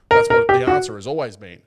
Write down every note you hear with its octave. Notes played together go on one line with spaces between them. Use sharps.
A#4
A#4
G4
F#4